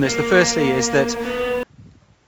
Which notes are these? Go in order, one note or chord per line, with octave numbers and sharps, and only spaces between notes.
A#3
B3